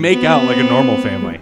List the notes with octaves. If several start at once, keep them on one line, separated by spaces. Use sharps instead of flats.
B3 C4